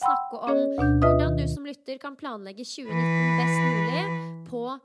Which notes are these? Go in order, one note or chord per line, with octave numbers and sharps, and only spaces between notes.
F#5 G5 B5 C6 E6
C#4 G#4 C#5 D#5
D2 B2 D4 G6
F4 B4 D#5 E5 D#6
D#3
E3 B4